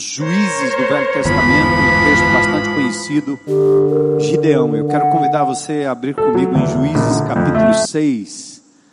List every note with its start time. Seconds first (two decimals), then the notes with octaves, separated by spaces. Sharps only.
0.22 A#4 C5 C#5
1.25 G1 E2 G#2 E3 F3 B5
3.48 D3 G4
3.89 A#4
4.89 F#5
6.18 A4
6.35 F#3
6.55 E2
6.95 A#1
7.11 D3
7.36 F2
7.55 A3